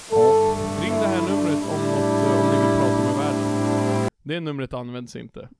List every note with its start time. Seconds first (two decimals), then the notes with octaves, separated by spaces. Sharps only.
0.12 G2 D3 A3 A4
0.89 E4
1.28 D4
1.65 A2 G3 D4 E4
3.20 A2 G3 C4 E4